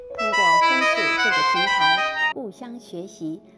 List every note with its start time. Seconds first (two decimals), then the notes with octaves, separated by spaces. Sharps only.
0.18 E5
0.33 B5
0.61 E4
0.81 D#5
0.95 E4
1.18 F#5
1.31 C5
1.55 G5
1.66 B5
1.80 G5
1.97 D#5
2.16 A#5